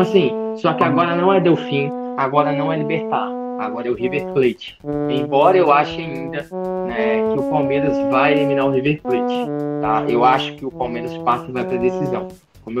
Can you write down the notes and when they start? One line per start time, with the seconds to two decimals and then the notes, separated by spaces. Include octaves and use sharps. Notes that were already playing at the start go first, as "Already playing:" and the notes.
Already playing: A3
0.65 B3
1.08 C#4
1.50 B3
2.33 C#4
2.75 A3
3.16 B3
4.00 F#3
4.85 D3
5.27 D3
5.69 E3
6.52 F#3
6.95 A3
7.37 C#4
9.05 B3
9.46 D3
10.72 E3
11.56 F#3